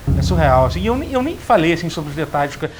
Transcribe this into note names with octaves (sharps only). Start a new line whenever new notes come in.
C2 F2 C#3